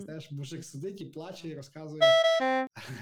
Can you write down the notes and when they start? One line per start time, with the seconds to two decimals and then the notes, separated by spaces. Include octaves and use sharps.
2.02 E5
2.24 E5
2.40 C4